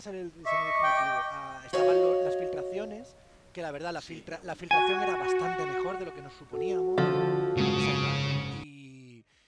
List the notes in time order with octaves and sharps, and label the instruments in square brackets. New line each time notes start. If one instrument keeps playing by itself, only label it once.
[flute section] D#5 D6 [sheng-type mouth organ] E5 [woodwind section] C#6
[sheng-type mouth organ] G5
[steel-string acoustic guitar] F#4 C#5 D#5 F5
[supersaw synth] F#4 [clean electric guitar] G#5
[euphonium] F#4 [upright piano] A4
[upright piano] D3 [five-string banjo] F3 A4
[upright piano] F#1 G#2 [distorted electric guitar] C#3